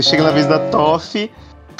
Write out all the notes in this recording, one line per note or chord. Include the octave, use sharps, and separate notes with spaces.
C#3
E4
F#3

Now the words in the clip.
E chega na vez da Toff,